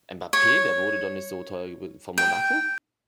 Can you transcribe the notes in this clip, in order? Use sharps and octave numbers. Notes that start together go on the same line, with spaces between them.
C#5
G5